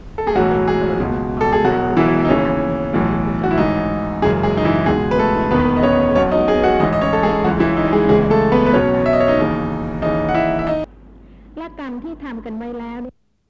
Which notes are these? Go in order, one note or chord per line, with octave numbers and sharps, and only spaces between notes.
A4
G#4
B1 A2 E3 F#3 F#4
G#3 G#4
C#2 B2
A4
G#4
E1 E2 B2 F#3 F#4
E3 E4
D#4
D#2 C#3 E3 C#4
B1 A2 E3
F#4
E4
A1 G#2 E3 D#4
F#1 F#2 C#3 E3 G#3 G#4
G#3 G#4
D#4
E3 E4
C#2 B2 G#3 G#4
B4
A3 A4
E1 E2 D#3 B3 B4
D#5
C#4 C#5
B1 B2 C#4 C#5
D#4 D#5
G#4 G#5
F#4 F#5
A1 G#2 E3 D#4 D#5
D#5
C#4 C#5
A4
G#3 G#4
C#2 C#3 E3 F#3 F#4
E3 E4
D#4
G#3 G#4
C#2 C#3 E3 G#3 G#4
A3 A4
B3 B4
B4
B1 B2 C#4 C#5
E5
D#5
C#5
D#4 D#5
D#2 C#3 E3
D#2 C#3 E3 D#4 D#5
F#5
E4 E5
E5
D#4 D#5